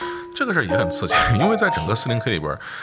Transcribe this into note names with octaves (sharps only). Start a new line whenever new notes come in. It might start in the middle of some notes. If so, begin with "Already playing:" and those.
F4
D4 E4 C#5
A4 E5 F#5 D6 D#6
C5 E5 F5 G5 G#5
A#5
E5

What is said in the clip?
这个事儿也很刺激， 因为在整个四零 K 里边，